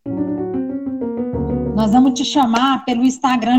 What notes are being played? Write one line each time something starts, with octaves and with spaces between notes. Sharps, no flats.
A2 F#3 C#4
D4
D4
F#4
C4
C#4
C4
A#3
B3
D2 C#3 F#3 A#3
B3
A#3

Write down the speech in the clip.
Nós vamos te chamar pelo Instagram.